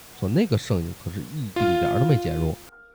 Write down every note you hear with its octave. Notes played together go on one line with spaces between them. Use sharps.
F4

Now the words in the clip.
说那个声音可是一丁点儿都没减弱，